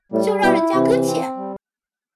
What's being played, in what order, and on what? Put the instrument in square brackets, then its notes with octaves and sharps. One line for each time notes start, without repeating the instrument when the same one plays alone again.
[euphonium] A2 [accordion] G3
[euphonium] B2 [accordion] E4
[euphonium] C3 [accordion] E3
[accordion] C4
G3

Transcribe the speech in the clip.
就让人家搁浅。